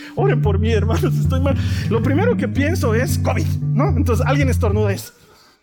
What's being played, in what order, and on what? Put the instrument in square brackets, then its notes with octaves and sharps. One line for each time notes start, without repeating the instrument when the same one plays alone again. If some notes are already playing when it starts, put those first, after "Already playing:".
Already playing: [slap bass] D4
D3
F2
D3
D3
F2
G#2 B3
G#2 D3
D#3
D3
G#2 D#3
F3
F#3
G#2 A#3
G#3
F#2 A#3
B3
D3 G#3
A#3
F#2 B3
D3
D3
F2
D3
F2
G#2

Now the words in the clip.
oren por mí, hermanos, estoy mal. Lo primero que pienso es COVID, ¿no? Entonces alguien estornuda es,